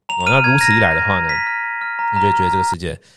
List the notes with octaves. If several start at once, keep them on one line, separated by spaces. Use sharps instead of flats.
A#5 F7
F7
F6 D#7
A#5 G#6
A#5 A#6
A#5
F6
A#5
F6 B6
F6
F6
F6
A#5
A#5
F6
A#5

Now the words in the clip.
哦。那如此一来的话呢，你就会觉得这个世界